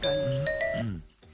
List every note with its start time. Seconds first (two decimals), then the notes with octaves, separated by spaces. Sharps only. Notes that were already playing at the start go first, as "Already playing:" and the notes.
0.04 C#5
0.47 D#5
0.61 E5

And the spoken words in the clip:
Конечно.